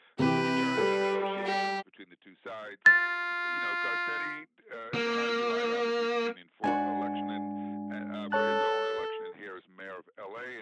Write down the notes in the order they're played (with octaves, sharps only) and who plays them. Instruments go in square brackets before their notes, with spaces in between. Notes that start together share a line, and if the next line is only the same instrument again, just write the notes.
[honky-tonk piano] C3 E3 [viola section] G4 [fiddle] B4
[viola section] G3 [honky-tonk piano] A4
[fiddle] G4
[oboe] F4 [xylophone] A6
[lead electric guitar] A#3
[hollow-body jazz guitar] G#2 D4 F#4 [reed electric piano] G#5
[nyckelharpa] A4 [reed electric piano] C#5 A5 F#6